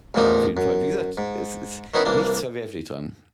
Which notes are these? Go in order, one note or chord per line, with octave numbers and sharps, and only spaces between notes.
A1 E2 A#2 F3 A#3 D#4
F#2
G#2
D#3 B3 C#4 D#4 E4 B4
C2 E3 A#3 D4